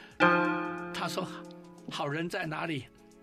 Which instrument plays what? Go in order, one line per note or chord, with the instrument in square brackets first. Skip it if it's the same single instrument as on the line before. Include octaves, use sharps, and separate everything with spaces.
[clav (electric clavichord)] F3 G5 A5 [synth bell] D#4 C5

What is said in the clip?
他说：“好人在哪里？”